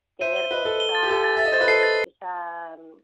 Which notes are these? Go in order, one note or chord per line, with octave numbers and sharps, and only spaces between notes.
C5 E5 D#7
G7
B4 D#5 G7
A4 G7
G7
A6
G4
A4 G7
A6
E5 A6
D#5
C5 A6
B4
A4 C7
A6